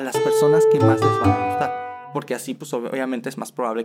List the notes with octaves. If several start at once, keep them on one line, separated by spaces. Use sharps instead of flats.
A4
A2 A4
G4
G2 B3